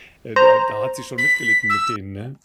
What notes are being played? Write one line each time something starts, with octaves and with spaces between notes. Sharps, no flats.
C5 A#5
B6
E6